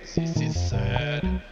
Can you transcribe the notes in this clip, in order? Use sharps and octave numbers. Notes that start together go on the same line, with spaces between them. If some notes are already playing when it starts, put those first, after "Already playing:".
E3
A#2 D#3 A3
F2
F1 G2 B2
D3
C2 F#3